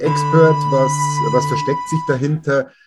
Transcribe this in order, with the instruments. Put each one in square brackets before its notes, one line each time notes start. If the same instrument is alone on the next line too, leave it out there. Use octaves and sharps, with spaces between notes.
[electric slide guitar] D3 [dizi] B5